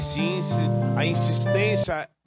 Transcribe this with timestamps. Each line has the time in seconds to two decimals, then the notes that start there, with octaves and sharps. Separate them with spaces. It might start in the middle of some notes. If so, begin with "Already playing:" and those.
Already playing: D3 D4
0.18 G3
0.50 A#2
0.81 C4
1.13 A#2
1.45 G3 D5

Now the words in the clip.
se a insistência